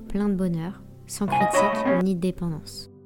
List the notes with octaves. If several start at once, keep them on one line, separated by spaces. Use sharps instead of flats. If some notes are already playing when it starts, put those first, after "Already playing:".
C2 G#5
D#5
F#4 C#5 D#5 E5 G5 B5
A3
C4 C#4 G4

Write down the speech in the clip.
plein de bonheur, sans critique ni dépendance.